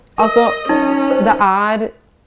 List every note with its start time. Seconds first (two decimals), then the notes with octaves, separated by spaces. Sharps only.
0.19 A#4 D#5
0.69 C#4 D#4
1.11 C5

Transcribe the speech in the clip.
altså Det er